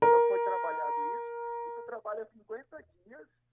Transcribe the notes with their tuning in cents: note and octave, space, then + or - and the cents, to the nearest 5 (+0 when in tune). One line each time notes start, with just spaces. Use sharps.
A#4 +15